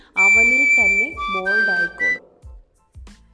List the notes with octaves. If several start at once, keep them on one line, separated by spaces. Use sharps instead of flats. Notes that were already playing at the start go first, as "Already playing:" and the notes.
D7
D6
G6
B6